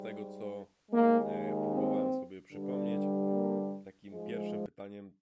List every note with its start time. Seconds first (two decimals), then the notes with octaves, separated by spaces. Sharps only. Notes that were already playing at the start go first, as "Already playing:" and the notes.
Already playing: G#2 G3
0.91 D#2 D#3 G#3 A#3
1.72 C4
2.52 G2 D3 G3
3.32 A#3
4.12 G#2 F3 G#3